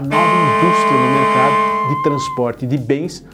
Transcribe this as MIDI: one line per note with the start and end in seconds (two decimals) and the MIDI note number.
0.12 2.00 56
0.12 2.00 57
0.12 2.35 84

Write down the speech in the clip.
nova indústria no mercado de transporte de bens